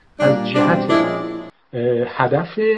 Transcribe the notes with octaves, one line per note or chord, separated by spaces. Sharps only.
A#2 G3 A#3 D4
B2 G3 C4 D4
A#2 F3 G#3 C#4 D4 E4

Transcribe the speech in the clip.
از جهت هدف